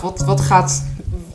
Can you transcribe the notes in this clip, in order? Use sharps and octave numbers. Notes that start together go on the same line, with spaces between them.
C#3